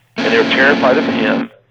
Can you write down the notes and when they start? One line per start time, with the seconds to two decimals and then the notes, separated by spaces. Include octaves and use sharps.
0.18 A3 A#3 C4 C#4 F4